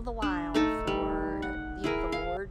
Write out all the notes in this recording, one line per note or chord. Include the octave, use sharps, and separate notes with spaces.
D4
A3 D#4 A4
G3
F#5
E4 G#4 A#4
F5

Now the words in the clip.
the while for you know the lord